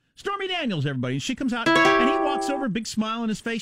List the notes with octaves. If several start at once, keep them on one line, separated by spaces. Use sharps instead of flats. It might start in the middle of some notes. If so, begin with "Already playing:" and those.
E4
C#5
G4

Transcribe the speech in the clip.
Stormy Daniels, everybody. And she comes out and he walks over, big smile on his face.